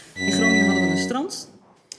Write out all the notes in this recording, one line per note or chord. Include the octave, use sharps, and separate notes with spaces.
F#2 B6